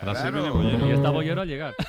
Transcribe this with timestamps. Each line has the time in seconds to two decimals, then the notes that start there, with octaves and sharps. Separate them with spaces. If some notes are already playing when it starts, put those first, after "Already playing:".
0.55 E2
0.64 A2
0.73 A#2
0.82 C#3